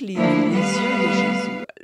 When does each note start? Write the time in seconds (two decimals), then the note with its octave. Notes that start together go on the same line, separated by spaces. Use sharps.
0.16 D2 F3 A#3 D4 E4
0.51 G3 A3 B3 B4 F5